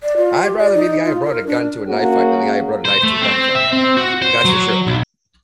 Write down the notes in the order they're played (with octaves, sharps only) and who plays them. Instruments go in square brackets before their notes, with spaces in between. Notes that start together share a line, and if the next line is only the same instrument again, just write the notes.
[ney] D5
F4
G4
D5
D#4
F4
A#4
D4
[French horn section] A#3 C#4 F#4 G#4
[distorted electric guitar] C5
A3
C4
E5
C4
F#4
C5
F#3
B1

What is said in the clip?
I'd rather be the guy who brought a gun to a knife fight than the guy who brought a knife to a gunfight. That's for sure.